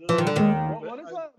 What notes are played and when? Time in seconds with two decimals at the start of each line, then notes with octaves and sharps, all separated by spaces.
0.09 E3 F3
0.18 D#3
0.24 D3 G3
0.36 D#2 D#3 G#3